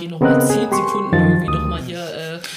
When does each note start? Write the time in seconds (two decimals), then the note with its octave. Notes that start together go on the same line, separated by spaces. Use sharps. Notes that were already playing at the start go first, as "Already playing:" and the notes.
0.21 C#3 B3 C4 A#4 D#5 F#6
0.50 G#4
0.72 G4 C6 C#6
1.12 F#2 D#3 F3 A6
1.48 D2 D#6